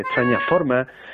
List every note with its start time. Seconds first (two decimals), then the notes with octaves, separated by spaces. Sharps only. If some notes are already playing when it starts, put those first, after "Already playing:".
0.04 C5
0.10 C6
0.15 A4
0.21 C#5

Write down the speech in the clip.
extrañas formas